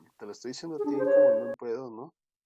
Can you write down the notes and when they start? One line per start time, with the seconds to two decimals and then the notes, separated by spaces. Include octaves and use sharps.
0.79 G#4
0.85 D4
0.92 G#4
0.99 C5
1.06 C#5